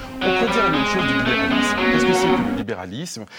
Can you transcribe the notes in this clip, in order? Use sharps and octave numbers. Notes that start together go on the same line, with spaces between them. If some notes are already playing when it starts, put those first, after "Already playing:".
Already playing: C4
F#3
G3
G#3
G#3 C#4
A3
B3
G#3
F#3 A#3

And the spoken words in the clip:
On pourrait dire la même chose du libéralisme. Qu'est-ce que c'est que le libéralisme?